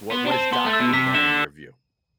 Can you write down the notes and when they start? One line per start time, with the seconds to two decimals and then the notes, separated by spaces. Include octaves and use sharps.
0.11 B3 C6
0.26 D4
0.31 C4 A5
0.53 B3 C6
0.66 A3
0.73 E6
0.81 B2
0.93 C3 B6
1.15 D3 E7